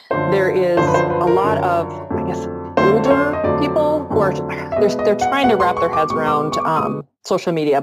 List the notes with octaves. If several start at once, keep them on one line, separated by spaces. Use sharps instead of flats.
F#2 D3 F3 C5
F#2 D3 F3 C5
B4
C5
B4
A#4
F#2 D3 F3
F2 D3 F#3 A3
F2 D3 F#3 A3 C5
C#5
C5
D#5
F2 D3 F#3 A3 D5
F2 D3 F#3 A3
E5
B2 G#3 B3 D#5
D#5
F#5
B2 G#3 B3 F#5
C6
C#6
D6
B2 G#3 B3 C#6
D6
C#6
D6
B2 G#3 B3 D#6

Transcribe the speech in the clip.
There is a lot of, I guess, older people who are they're they're trying to wrap their heads around um, social media.